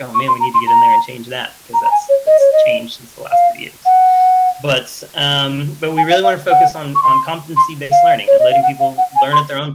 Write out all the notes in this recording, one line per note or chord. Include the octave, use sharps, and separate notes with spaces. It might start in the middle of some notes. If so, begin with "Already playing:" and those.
C#6
C6
A#5
C6
A#5
A#5
A#5
G#5
C#5
D#5
C#5
D#5
F5
F#5
G#5
F5
F5
F#5
C#6
C6
C6
F5
C#5
D#5
F5
F#5
F5
F#5
G#5
C6